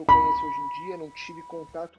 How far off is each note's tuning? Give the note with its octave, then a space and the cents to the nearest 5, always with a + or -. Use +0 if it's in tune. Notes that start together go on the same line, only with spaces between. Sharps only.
B5 -20